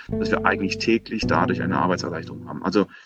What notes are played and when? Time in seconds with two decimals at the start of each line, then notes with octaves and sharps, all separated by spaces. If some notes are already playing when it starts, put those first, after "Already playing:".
0.09 G1 A3
1.22 G2 B2 F3 B3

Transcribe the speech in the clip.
dass wir eigentlich täglich dadurch eine Arbeitserleichterung haben. Also